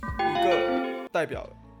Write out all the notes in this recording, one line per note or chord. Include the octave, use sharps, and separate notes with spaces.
A3
F4 G4 G5
A3 F4 F5
A4 C5
C4
G4